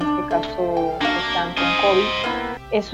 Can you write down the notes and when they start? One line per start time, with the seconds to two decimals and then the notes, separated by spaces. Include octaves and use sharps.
0.01 D4
0.31 A3
0.77 G5
1.01 A#3 D4 F#4 F5
1.57 C#4 C5 D#5
2.23 A#3 B3 E4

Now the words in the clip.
este caso que están con COVID, es